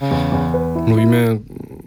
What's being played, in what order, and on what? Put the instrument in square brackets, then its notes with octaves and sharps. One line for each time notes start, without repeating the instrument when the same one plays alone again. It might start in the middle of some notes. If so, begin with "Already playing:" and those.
Already playing: [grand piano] C#3
E2
E2
B4
E4
E4